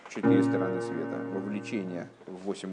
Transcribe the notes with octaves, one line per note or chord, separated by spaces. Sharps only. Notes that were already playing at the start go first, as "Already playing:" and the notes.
A#2 C#3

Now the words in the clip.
четыре стороны света, вовлечение в восемь